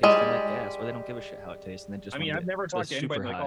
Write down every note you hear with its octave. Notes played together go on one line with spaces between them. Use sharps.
G3 G#3